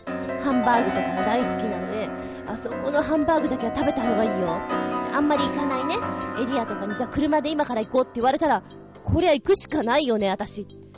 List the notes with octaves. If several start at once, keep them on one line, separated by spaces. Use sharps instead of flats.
F#2 F#3 C4 D#5
C5 E5
D#5 F#5
A5
F#2 F#3 C4 E5 G5
F#5
E5 G5
D#5 F#5
F#2 F#3 C4 D#5 F#5
F#2 F#3 C4
F#2 F#3 B3 D#4 C5 E5
D#5
D#5
F#2 F#3 B3 D#4 C5 E5
D#5 F#5
E5 G5
E5
F#2 F#3 B3 D#4 D#5 F#5
C5 E5
A5 C6
F#2 F#3 B3 D#4 B5 D#6
B5 D#6
G2 F#3 C4 D#4 B5 D#6
A5 C6
E6
B5 D#6
D#6
G2 F#3 C4 D#4 C6 E6
C6 E6
D#6 F#6
D#6 F#6
G2 F#3 C4 D#4 E6 G6
F#6 A6